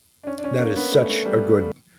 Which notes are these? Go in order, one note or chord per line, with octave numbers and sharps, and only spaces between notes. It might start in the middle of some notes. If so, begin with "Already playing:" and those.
D4
C#4
D4
C#4
A#3
B3
A3
A3
G3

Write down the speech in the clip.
That is such a good,